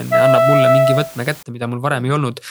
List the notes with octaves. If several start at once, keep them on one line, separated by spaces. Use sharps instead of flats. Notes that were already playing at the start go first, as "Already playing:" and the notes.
E5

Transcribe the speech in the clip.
on ju, annab mulle mingi võtme kätte, mida mul varem ei olnud.